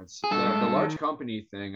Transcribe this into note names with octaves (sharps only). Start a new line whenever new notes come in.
G#4
G2 A4
G#3
G2
D#3